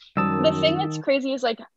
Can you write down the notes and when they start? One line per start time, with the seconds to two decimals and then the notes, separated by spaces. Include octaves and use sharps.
0.17 F#2 D#3 F3 G3 A5 D#6 E6